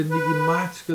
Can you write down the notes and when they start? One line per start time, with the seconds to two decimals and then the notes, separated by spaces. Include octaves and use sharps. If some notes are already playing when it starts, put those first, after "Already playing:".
0.11 B4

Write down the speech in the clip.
enigmática